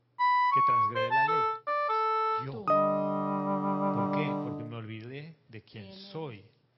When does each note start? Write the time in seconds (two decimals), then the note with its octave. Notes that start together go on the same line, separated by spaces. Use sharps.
0.19 B5
0.51 C#6
0.96 C5
1.11 A5
1.28 A4
1.67 D5
1.89 A4
2.68 D3 G3 D#5 D#6